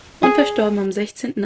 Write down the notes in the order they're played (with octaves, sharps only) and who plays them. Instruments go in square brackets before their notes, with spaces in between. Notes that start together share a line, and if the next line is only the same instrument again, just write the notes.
[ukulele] G#4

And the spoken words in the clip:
und verstorben am 16.